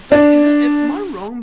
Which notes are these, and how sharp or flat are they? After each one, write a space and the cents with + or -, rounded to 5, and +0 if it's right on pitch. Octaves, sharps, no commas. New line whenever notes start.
D4 +0